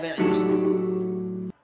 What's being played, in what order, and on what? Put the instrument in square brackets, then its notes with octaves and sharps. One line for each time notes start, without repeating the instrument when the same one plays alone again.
[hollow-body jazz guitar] A2 F#3 A3 D4 [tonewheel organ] D#4 G4